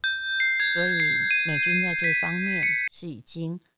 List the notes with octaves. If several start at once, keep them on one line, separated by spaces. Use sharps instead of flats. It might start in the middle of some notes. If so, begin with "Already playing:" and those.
G6
C7
G#6
C7
D#7
B6
C#7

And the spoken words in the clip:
所以美军在这方面是已经